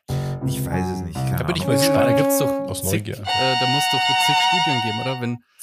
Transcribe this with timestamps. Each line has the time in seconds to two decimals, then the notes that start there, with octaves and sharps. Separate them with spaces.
0.09 F#1
0.41 C#2 C3
0.72 F#2
1.15 C2
1.66 C#4
3.26 F#5 A#5